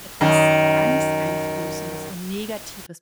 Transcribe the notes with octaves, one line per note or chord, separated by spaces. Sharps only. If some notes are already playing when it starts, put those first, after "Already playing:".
F#2 D#3